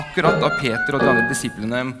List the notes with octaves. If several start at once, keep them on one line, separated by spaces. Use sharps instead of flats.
D#2 D#3 G#3 F5
F5
F#5
A#2 F#3 A#3 G#5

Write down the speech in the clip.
Akkurat da Peter og de andre disiplene